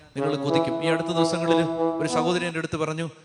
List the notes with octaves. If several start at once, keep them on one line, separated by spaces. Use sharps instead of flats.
C#3
E3
E3
E3
E3
E3
B3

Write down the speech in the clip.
നിങ്ങൾ കൊതിക്കും. ഈ അടുത്ത ദിവസങ്ങളിൽ ഒരു സഹോദരി എന്റെ അടുത്ത് പറഞ്ഞു